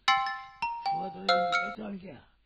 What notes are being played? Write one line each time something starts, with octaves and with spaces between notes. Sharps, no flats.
G5 C6 E6 A6 C7 C#7
A6
A#5
G5
C5 F5 E6 F6
E6 F6 C#7